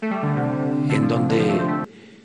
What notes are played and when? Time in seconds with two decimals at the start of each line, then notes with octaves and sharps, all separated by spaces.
0.02 A3
0.11 G3
0.23 D3
0.36 C3
0.89 D3
1.02 F3
1.16 C3
1.29 D3
1.39 F3
1.49 A3
1.58 C4
1.68 A3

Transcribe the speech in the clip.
en donde